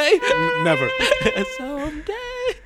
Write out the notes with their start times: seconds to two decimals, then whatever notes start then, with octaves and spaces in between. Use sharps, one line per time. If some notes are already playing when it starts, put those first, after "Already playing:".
0.21 B4
0.68 C5